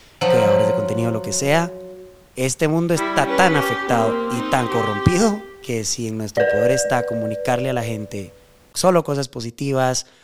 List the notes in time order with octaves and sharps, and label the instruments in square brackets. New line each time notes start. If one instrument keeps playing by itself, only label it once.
[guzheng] F3 F#3
[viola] G3 E4
C#4 B4
G4
A#3 C4
C4 D#4
G4
[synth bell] B4 D5